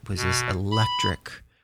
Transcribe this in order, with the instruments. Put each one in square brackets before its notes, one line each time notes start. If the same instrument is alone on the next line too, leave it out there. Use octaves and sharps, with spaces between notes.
[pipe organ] B2
B5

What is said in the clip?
was this electric